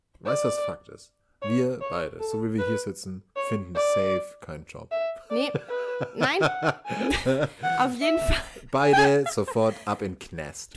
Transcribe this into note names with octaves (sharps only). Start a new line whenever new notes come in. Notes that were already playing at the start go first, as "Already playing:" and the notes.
D5
C#5
C#5
A4
B4
C#5
D5
E5
D5
B4
F#5
G#5
F#5
E5
G#5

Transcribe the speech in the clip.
weißt du, was Fakt ist? Wir beide, so wie wir hier sitzen, finden safe keinen Job. Nee, nein, auf jeden Fall. Beide sofort ab in Knast.